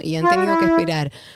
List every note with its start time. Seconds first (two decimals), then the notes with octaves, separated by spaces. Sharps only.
0.23 F4
0.35 F#4
0.46 E4